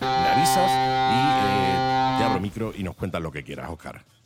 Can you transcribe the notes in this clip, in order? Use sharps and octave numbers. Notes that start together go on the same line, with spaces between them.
C3 G4